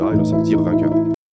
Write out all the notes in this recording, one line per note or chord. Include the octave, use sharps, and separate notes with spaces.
E4
A2 E3 D#4
E4
D#4
E4
D#4
E4